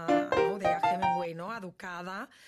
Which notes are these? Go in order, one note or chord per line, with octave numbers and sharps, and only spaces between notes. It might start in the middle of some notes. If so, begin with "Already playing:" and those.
D4 F4
C5
G4 A#4
D#5 G5
F5 A5
G5 A#5